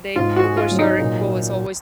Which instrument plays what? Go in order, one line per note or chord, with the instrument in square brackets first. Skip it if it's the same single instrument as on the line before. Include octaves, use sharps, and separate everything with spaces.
[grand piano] G#2 [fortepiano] F4
[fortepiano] F#4
[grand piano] G#4
[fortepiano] F4
[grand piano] F#3
[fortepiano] D#4
[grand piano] A#2
F4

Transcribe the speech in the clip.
day, of course, your goal is always